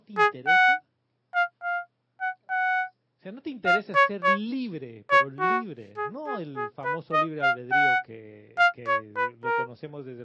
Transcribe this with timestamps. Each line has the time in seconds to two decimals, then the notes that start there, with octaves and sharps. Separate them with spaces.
0.18 G#4
0.48 F#5
1.35 F5
1.63 F5
2.21 F#5
2.50 F#5
3.66 F5
3.95 C#5
4.24 C#5
5.11 C#5
5.40 F#4
5.97 G#4
6.27 G#4
6.56 G#4
6.85 B4
7.13 D#5
7.43 F5
7.72 F#5
8.59 F5
8.87 C#5
9.16 B4
9.45 A#4